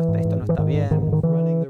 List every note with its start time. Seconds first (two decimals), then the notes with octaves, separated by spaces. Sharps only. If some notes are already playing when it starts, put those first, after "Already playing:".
Already playing: E3
0.08 G#2
0.25 G#2
0.41 G#2
0.49 E3
0.58 G#2 D#3
0.74 G#2
0.91 G#2 D#3
1.02 D#3
1.07 G#2
1.12 D#3
1.23 D3 E3